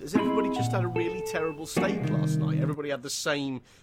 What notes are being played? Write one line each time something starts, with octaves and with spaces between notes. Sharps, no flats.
C4 E4 G#4 D#5 B5
A#2 F#5
A4
F3 G3 A#3 C#4 D4 F#4
G#3
C2 D#3